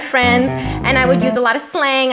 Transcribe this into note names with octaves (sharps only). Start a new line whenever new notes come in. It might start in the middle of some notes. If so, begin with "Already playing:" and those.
F#2
C3
G#1
C#2
F3
A3